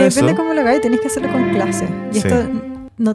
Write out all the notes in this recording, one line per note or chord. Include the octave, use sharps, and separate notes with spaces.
A4
A2 D3 G3 E4 F4
C4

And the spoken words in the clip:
de depende eso. cómo lo hagáis, tenéis que hacerlo con clase. Y Sí. esto no